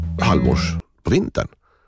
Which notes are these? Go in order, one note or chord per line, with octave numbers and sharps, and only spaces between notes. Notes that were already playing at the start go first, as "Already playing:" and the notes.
Already playing: E2
F#3
E2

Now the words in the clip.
halvårs på vintern.